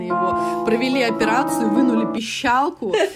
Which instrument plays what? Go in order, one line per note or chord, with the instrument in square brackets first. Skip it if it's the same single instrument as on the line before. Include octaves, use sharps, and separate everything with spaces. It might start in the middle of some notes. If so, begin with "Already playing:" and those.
Already playing: [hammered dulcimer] A3
E3 F4
E3
E3
C#4
E4
E3 D#4
E3 D#4
A3 E4
D4